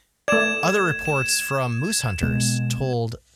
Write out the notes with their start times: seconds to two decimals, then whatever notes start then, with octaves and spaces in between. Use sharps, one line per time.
0.28 A3 D5 G#6 E7
1.05 E7
2.23 B2 G#3 B3